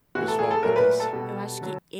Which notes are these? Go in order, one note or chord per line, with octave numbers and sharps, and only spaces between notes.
A2 E3 A3 F#4
A4
G#4
A4
A#2 F#3 A3 A#4
B4
A4
B2 G3
D3 F#3